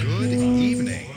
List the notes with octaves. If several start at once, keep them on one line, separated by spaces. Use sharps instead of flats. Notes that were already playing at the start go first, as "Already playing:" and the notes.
Already playing: A2
B3